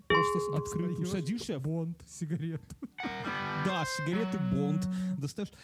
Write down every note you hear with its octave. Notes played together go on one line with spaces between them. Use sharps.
G#4 C6
A#4 F#5
G3 B3
C5
F#3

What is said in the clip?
просто с- открытую, Достаешь садишься, Бонд, сигарету. Да, сигареты Бонд, достаешь